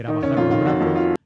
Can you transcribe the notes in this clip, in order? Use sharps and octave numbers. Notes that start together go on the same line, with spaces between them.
D#3 D#4
D#3 C#4
F2 F4
D#3 F4
F2 F#4
F2
F4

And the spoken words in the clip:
era bajar los brazos.